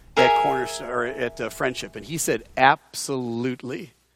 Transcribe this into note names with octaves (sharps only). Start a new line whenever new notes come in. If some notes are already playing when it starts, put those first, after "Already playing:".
G#4 A#4 E5 G#5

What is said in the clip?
at Cornerstone or at uh, Friendship? And he said, Absolutely.